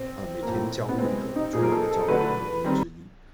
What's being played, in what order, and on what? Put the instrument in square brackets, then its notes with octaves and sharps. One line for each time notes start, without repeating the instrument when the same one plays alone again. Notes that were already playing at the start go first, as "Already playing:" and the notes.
Already playing: [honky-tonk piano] C4
[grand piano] A2 F3 A#3
[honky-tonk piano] B3
[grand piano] C3 E3 G#3 [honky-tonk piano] C4
[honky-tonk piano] D#4
[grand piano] A#2 F3 A#3 [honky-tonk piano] G#4
[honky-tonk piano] A#4
A4
A4
[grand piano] D3 F#3 A3 D4 F#4 [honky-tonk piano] B4
[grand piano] D#3 G3 C4